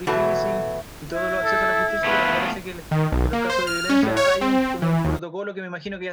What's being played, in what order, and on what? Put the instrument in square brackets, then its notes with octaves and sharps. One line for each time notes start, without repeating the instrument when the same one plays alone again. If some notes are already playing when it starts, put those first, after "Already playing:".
[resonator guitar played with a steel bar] B2 E3 F#3 A3
[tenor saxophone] E4
[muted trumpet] A4
[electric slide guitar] A3 B3 F4 [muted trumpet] B4
[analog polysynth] D#3
B1
A#3
C5
F6
C#4
A2
C#5
C4
E3
D#2